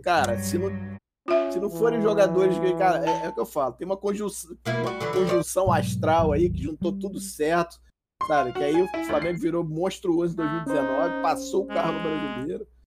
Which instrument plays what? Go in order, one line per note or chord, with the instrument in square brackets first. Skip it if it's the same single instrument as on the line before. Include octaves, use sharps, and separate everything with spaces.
[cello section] G2 F#3
[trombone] C#4 [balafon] F4 E5
[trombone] E3
[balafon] A5
[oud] B2 A#3 E4
G3 F#4
D3 E3 F#3
D3 G3
F3 C#5 D5
[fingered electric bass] G#2 B2 F#3 G#3
D1 G#1 D#2 F#3
G3
[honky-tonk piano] C6
F5
F#4
G#5
E4
D2
C7
[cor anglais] A3
[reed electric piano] C#4 C5 [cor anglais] D#4
[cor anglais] G#3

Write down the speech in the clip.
Cara, se não se não forem jogadores cara, é, é o que eu falo, tem uma conjunção, uma conjunção astral aí que juntou tudo certo, sabe? Que aí o Flamengo virou monstruoso em 2019, passou o carro no brasileiro,